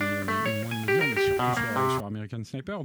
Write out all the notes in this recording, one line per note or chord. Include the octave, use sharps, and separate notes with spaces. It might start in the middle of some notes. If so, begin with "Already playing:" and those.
D4
A3
C#5
G#5
G4
A#4
G4
B2
A#3
C3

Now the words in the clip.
une, une moindre mesure, mais surtout sur sur American Sniper.